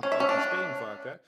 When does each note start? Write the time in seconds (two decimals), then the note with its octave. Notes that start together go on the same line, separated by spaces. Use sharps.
0.03 C#4
0.12 E5
0.20 C#4
0.29 D4